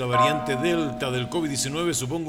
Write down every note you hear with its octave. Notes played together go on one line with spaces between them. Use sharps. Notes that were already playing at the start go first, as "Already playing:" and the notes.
A#3 D#5 F#5 C6